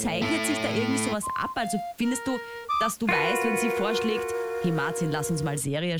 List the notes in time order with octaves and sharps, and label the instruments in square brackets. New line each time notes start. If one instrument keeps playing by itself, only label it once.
[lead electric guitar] A3 E4
[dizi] C6
F5
A#4
[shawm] D6 [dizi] D#6
[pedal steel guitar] F4 F#4 B4 [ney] A#4